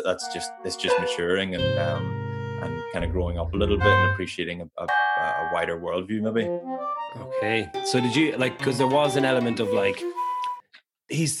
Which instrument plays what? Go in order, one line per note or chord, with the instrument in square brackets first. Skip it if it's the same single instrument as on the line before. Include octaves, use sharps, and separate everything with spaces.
[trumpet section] A#3 F#5
A#3 F#4
[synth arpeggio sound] B4 A5
[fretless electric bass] G#2 C3 [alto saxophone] C5
[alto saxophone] A#4
[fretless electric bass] A1 E2
B1 E2 F3
[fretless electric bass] G2 A#3 [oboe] C5 [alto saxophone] F#5
[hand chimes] D5 F#5 G#5 C#6 G6 A#6
[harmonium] G#3
F3
C4
D5
A#5
C3
C5
G5
[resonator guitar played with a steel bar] G4
A4
A#3
F3
C#3
A#5
A#2
G4
E4
F#4
[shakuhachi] B4
F4
B5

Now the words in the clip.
that's just it's just maturing and um, and kind of growing up a little bit and appreciating a, a, a wider worldview maybe. Okay. So did you like because there was an element of like he's